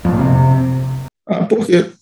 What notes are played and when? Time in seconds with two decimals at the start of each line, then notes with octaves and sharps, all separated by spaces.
0.05 F2
0.12 A#2
0.19 C3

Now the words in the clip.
Ah, por quê?